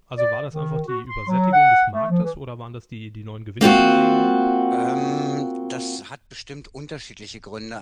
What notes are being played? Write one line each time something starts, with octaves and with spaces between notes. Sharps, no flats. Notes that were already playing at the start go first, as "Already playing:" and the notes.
D5
D#3
F#4
C6
F#3
F#5
A3
F3
E3
A#3 C4 F4 F#4